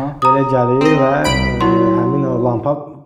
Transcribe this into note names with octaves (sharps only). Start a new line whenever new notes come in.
A#5 D#6
C4 D#5
C2 B5 D7
F#3 E4 C6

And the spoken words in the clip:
Belə gəlir və e, həmin o lampa